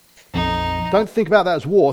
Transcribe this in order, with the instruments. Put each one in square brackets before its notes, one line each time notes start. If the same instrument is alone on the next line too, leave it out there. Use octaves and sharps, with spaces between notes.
[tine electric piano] A#1 F2 [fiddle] D#4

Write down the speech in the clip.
Don't think about that as war.